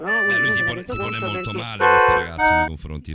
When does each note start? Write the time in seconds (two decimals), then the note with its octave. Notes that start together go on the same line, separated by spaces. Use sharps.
0.07 D5
0.91 E6
1.80 F#4 A4 B4 C5 F#6
2.38 D#4 F#5